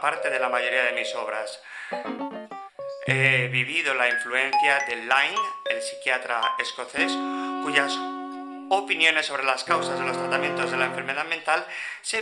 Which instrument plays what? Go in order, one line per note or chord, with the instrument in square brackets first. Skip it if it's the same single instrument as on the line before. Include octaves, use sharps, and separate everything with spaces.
[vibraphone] C5 C#5 D#5
[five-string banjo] B3 B4 D5 G#5
A#3 C4 D#4 G#4 F#5
C#4 A5
A3 F4 D#5
G4
[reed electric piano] C#5
C3
[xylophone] G#6
G#5
B6
C#6
C#5
C6
[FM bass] C#4 [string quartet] F#4
[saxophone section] C3 F3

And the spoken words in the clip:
parte de la mayoría de mis obras. He vivido la influencia de Lyne, el psiquiatra escocés, cuyas opiniones sobre las causas de los tratamientos de la enfermedad mental se